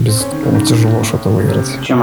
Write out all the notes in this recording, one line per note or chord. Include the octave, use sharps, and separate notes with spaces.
C4
C#4
D#3
C#3
G#2
A2
C#3
C3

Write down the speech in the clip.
без тяжело что-то выиграть. Чем